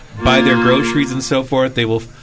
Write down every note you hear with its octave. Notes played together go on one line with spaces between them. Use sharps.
A#3 F4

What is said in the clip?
buy their groceries and so forth, they will